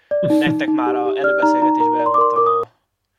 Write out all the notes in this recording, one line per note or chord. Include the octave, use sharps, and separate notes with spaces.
D5
D#4
D#4
D#4
G4
G4
D5 F6
D#4 A#5
D#4 A#5
A#4 A#5
D5
C6
D6
A#4 C6
A#4 D6
D#6